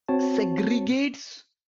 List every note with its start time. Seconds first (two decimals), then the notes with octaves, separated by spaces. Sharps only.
0.08 C4 F#4 C#5 A5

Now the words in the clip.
segregates